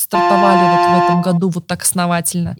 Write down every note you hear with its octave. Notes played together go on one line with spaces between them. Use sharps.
F4 A5